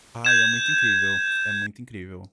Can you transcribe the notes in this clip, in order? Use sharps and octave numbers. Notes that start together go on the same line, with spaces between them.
G6 G#6 E7